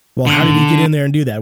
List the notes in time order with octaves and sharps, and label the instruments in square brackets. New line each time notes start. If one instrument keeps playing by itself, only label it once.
[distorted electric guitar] D3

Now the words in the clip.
Well, how did he Mhm. get in there and do that?